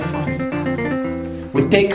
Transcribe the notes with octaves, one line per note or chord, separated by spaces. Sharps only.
E2 D3 F3 D4
D4
C4
C4
F2 D3 F3 D4
C4
A#3
D4
C4
E2 E3
F2 C3 E3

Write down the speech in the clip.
fine. We take